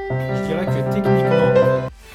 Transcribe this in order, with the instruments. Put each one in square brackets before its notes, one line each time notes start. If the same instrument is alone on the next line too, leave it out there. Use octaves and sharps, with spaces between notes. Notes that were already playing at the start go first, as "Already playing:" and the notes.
Already playing: [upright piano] G4
C3
G3
G3
C3
G3
C3 G4
G3
B4
C3
C5
C3